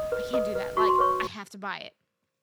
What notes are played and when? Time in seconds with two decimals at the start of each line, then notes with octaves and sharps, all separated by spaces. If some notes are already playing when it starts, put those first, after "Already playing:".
Already playing: D#5 D#6
0.12 B4
0.33 B4 D#5 D#6
0.55 B4
0.77 F#4 C#6
0.89 C6
0.98 B4 C#5 C#6